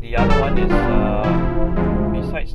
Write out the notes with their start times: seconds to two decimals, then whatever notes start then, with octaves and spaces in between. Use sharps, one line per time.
0.17 F2 C#3 E3 G3 A#4
0.30 A4
0.43 G#4
0.56 F#4
0.70 A#2 G3 B3 D4 F4
1.24 D2 C3 F3 E4
1.76 D2 C3 F3 G#3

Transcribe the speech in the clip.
the other one is um, besides